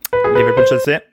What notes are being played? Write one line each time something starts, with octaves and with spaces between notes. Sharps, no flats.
B4
G#4
B4
C5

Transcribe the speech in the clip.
Liverpool-Chelsea.